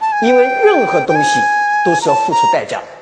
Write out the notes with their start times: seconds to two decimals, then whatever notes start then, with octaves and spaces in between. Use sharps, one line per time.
0.01 A5
0.12 G#5
0.24 G5
1.09 G5
1.15 G#5
2.02 A#5
2.07 A5
2.31 A#5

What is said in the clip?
因为任何东西都是要付出代价。